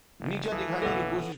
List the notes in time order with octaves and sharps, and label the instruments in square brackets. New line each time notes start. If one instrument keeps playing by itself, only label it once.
[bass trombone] F#1 [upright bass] C#3
[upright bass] D2 G3 [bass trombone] E3 [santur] A4 D#5 F5
[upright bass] F#1 B1 [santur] B3 C#4 [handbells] A4 B4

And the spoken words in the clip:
نیچا دکھانے کی کوشش